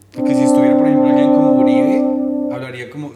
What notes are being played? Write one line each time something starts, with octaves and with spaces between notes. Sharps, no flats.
C4 D4